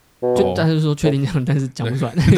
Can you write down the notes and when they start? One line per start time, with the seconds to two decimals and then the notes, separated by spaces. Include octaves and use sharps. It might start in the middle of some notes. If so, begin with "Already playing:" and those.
0.23 B2
1.04 A2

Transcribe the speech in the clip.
就但是说确定这样，但是讲不出来，